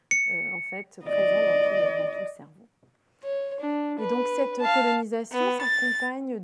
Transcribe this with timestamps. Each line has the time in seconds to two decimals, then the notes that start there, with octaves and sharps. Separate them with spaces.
0.11 C#7
1.06 D5 D#5
3.23 C#5
3.59 D4
3.99 B4
4.60 F5 A5
5.31 B3
5.62 A6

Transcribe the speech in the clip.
en fait présent dans dans tout le cerveau. Et donc cette colonisation s'accompagne